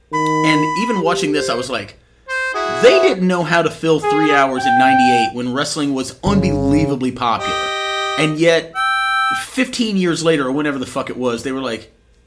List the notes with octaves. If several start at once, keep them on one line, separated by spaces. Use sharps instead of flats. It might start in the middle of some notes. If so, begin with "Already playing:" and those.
D#3 B5
G4
C5
C5
E4 F#4 G#4
E5
G#4
G5
G1 C#3
G4 D#5
G5 E6